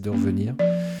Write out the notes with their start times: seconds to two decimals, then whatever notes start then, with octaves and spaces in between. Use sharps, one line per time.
0.12 A#3 C#4
0.59 F3 D5